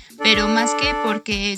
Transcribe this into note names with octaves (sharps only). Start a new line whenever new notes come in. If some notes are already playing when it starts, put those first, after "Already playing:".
D4 A4 D5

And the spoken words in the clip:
Pero más que porque